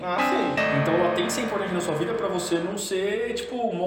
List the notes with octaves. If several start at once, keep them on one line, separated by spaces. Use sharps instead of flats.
C4 D4 G#5 D#6 B6 E7
G#1 A3 D5 D#5 A#6 E7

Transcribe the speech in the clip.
Ah, sim. Então ela tem que ser importante na sua vida pra você não ser, tipo, uma